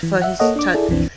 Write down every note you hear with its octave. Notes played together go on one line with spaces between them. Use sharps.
E3
E5 F#5
A#3 A4 C#5 D#5 F#5
D4 D6
E4 G#4 A4 D5
B1 F2 E3 C4 D4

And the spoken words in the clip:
for his touch,